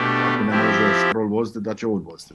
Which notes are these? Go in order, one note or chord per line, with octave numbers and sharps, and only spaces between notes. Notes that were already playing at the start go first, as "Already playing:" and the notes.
Already playing: B2 A3 D4 G4
F3 C4 E4 G4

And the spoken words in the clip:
ako ne može Stroll voziti, da će on voziti.